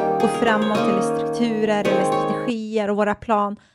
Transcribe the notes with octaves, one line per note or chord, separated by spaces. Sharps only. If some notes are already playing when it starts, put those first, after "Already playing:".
Already playing: D#3 G3 A#3 C#4 G4
G#4
A#4
C5
C#5
D#3 A#3 C#4 D#5
D#3 G#3 C4 C#5
C#5